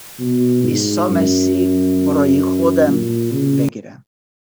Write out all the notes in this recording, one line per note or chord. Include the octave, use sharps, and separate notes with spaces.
B2
G#2
F#2
A#2
C#3